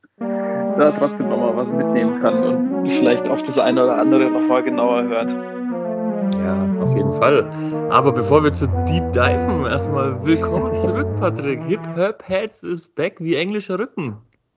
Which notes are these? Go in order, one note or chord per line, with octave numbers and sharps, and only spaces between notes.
G3 A#3
G#3
F#3 G#3
E3 A3
A3
A3
B3
F3 B3
C4
F#3 C#4
C#4
D#4
D4
D4
D#4
D4
D#4
G#3 E4
D#4
D4
D#4
G3 D4
B3
C4
B3
F#3 B3
F3 A#3
A3
A3
G#3
G3
F#3 A3
C3
C#3
D3
D#3
D#3 A#3
A2
G#2
G2
E2
F2
F2
F#2
F2 B3
F2
E2
F2
F#2 B3
E2
F2
F2
E2
F#2 A#3
G#2
A2
G2
F#2 A3
F2
E2
E2
F2
G2
F#2
G#2
A2
A#2
D#3
E3
E3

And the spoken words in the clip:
da trotzdem nochmal was mitnehmen kann und vielleicht auf das eine oder andere nochmal genauer hört. Ja, auf jeden Fall. Aber bevor wir zu Deep Diven, erstmal willkommen zurück, Patrick. Hip Hop Heads is back wie englischer Rücken.